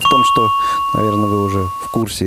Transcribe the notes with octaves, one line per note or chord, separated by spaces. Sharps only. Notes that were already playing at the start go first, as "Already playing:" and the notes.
C#6 F7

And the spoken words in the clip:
в том, что, наверное, вы уже в курсе